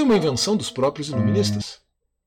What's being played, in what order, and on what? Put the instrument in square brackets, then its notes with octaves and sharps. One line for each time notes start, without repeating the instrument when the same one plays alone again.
[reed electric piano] A#3 B3 E5
[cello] G#2 [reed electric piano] C5 E5